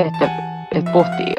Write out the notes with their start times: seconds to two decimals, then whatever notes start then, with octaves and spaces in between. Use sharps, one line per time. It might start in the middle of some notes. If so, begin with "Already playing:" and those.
Already playing: E3 A5
0.14 A5
0.23 F#5 G#5
0.73 F3
0.86 E5
0.99 F5
1.12 F#5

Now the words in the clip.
että, että pohtii